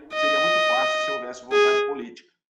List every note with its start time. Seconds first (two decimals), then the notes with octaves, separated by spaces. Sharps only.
0.14 D#5
1.52 G#4